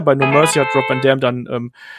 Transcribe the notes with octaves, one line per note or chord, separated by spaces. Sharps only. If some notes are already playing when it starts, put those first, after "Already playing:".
E3 A3 E4 G#4
F4 A4
G#4 B4
A4 C5